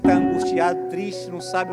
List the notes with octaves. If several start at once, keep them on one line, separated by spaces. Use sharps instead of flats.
C#4 F#4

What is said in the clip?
está angustiado, triste, não sabe